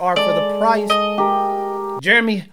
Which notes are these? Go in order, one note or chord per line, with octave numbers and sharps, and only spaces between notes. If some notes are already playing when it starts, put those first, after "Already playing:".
G#3 A4 D5
D#5
G4 A#4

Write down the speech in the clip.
R for the price. Jeremy